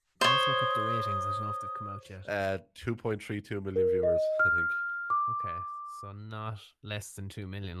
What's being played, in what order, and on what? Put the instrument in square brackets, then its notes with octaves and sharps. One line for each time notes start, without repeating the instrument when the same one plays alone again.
[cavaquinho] C5 C#5 [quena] D#6
[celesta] A#4
D#5
F6
D6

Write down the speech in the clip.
I must look up the ratings. I don't know if they've come out yet. Uh, two point three two million viewers. I think Okay, so not less than two million.